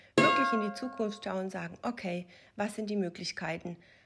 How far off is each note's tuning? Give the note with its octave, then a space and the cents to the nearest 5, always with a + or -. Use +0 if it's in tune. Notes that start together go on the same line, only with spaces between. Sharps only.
C#5 -35 F5 +0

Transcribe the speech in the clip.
wirklich in die Zukunft schauen sagen, okay, was sind die Möglichkeiten?